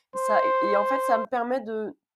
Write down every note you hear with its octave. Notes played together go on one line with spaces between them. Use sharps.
C5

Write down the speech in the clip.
Et, ça, et en fait, ça me permet de,